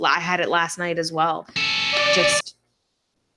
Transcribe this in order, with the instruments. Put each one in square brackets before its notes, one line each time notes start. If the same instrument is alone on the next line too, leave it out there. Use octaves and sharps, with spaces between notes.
[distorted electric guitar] C#4 A4
[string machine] D5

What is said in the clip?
I had it last night as well. Just